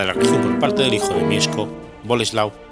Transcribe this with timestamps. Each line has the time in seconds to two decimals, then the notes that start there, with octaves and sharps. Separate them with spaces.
0.16 A#2 G3 A#3 B3 E4
0.65 G#3
0.76 G3
0.88 G#3
1.01 G4
1.13 D#3 A#3 E4 G#4